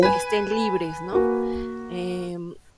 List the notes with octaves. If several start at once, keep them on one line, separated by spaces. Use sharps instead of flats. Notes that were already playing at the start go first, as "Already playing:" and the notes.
B4 G#5
A#3 F#4